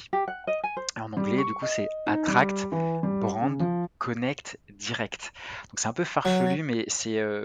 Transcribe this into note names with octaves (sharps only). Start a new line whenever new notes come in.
G4
F#5
D#5
G#5
C5
G3
C#6
D#5
D#4
G3
E3
G3
C#3
F3
F#3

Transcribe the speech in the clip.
En anglais, du coup, c'est Attract, Brand, Connect, Direct. Donc c'est un peu farfelu, mais c'est